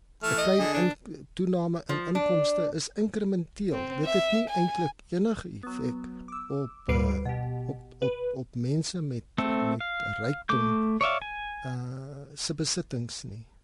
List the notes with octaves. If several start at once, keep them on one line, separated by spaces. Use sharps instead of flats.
E3 A3 F6
D#5
D3 G#4
D4
F3
D4
C4
E5
G#5
F#3 B3
D6 E6
D2 G#2 G3 B4 C7 D7
B2 G4
B4
A3 C4 A4
F5
A3 D6 G6
C#5 D5 E5 F5
G#5